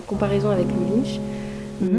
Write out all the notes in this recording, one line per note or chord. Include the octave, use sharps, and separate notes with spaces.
C#2
B2 G#3 C#4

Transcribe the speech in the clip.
comparaison avec le Lynch. Mhm.